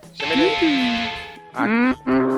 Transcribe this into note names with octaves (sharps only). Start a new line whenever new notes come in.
F4 A4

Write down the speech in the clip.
Chama ele aí.